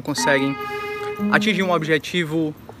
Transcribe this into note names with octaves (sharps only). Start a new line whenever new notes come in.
B3 G#4 A#5
G#3